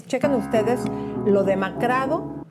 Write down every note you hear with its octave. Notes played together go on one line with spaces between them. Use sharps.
C#2
B2 G#3
C#2
B2 G#3
D2
C#3 E3 A3
D2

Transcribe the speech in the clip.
Chequen ustedes lo demacrado